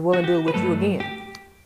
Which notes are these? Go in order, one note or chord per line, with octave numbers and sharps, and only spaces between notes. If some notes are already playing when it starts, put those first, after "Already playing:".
F#4
G4
B4
G2 F#3 A3 A4
G4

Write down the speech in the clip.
willing to do it with you again?